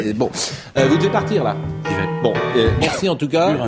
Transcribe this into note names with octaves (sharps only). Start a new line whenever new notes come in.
A1 D#3 G3 D#4 F#4
E3 A#4
B2 A3 F#4 D5 F#5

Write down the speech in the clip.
bon, euh, vous devez partir là. J'y vais. Bon, euh, merci en tout cas.